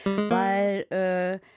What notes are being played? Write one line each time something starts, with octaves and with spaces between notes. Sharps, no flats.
G3
G#3
A#3